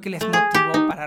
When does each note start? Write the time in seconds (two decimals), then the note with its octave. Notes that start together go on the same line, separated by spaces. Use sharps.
0.21 A3
0.33 G#4
0.54 G4
0.74 D#4